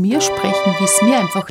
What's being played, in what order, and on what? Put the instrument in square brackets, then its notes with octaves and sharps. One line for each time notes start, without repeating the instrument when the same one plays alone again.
[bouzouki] C3 G5 [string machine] D5 B5 D6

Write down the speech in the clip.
mir sprechen, wie es mir einfach